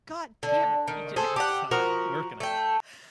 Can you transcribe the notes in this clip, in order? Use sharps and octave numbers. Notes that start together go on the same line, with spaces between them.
D3
D#3
G#4 A4 C5
G4 F#5
F3 F#4 A#4
A3 G5